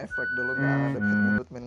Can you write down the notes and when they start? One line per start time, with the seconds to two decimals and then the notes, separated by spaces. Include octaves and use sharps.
0.11 F#6
0.56 C#3
1.00 G#2 F#6